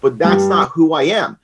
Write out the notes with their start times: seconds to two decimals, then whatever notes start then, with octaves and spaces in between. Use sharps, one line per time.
0.24 G2 G3